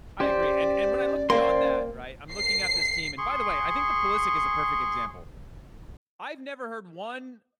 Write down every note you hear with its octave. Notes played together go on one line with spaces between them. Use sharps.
C#4 G4 C5 D5
A#3 C5 D5 G5 C6
C7
G#4 C6 C#6